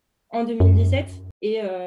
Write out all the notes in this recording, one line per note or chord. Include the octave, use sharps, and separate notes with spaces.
F#2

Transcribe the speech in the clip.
en 2017 et,